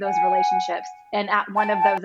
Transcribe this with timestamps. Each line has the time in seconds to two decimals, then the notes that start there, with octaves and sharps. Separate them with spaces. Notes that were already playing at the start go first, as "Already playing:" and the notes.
0.03 F#5 G#5
1.56 G5 A5
1.81 G5 A5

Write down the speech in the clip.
those relationships. And at one of those